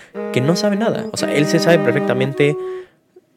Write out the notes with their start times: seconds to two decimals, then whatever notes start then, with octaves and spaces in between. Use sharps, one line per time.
0.15 G#3 A#4
0.77 A3
1.17 G3 D#4
2.33 F#4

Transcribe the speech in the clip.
que no sabe nada. O sea, él se sabe perfectamente